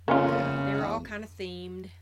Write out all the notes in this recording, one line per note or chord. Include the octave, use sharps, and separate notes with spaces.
C#3 A#3 C#4 F4